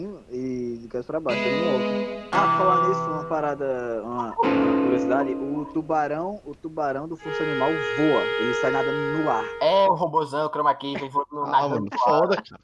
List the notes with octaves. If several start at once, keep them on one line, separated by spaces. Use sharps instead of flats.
G#3 B3 B4 E5
C3 E3
C#4 D#4 F4 A4 B4 C5
G#4 A#4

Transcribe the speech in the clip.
E de cabeça pra baixo, dando no walker. Ah, pra falar nisso, uma parada, uma, uma curiosidade, o tubarão, o tubarão do Força Animal voa. Ele sai nadando no ar. É o robozão, o chroma key, vem voando no Ah, mano, foda, cara.